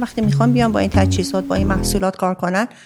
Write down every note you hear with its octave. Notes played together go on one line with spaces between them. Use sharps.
C#3
F2
F#2
C#4
E1